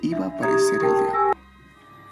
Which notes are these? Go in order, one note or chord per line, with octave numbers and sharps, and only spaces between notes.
D4 E5
G4 A#5 D#6 G#6
G4 A#4 G5 A5
G4 G#5 E6 A#6